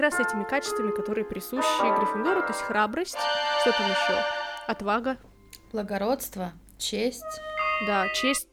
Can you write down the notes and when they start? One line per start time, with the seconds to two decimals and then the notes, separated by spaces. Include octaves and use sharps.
0.11 F4 A4
0.66 G#4
1.56 D#4 B4 D#5 A5
1.79 G3 C#4 G4 A4
2.25 A#4 C5 F5 E6
3.15 D5 F5 A5 A#5 F#6 G6
7.23 D#5
7.57 C#6 D#6 C7
8.03 B6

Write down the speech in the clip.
раз этими качествами, которые присущи Гриффиндору, то есть храбрость, что там еще? Отвага. Благородство, честь. Да, честь,